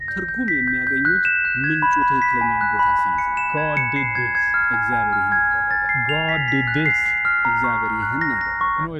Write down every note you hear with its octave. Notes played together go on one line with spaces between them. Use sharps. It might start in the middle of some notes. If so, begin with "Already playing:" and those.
Already playing: A#6
G6
G6
B6
G6
G6
F#6
E7
F#6
G#6
B5
B5
B6
G#5
F#6
B5
B5
C#7
E7
G#6
C#7
C7
G#6
G#6
F6
G#5
G#5
F6
G#6
F6
A6
C7
F7
B6
B6
F#6
C7
C7
F6
A#5
C#6
C#6
F#6
A#6
A#6
C#6